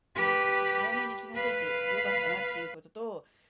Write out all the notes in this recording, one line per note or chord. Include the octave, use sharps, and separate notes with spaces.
G4 B4
B4 F5